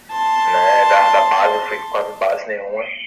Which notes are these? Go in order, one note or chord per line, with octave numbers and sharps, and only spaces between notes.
A5 C6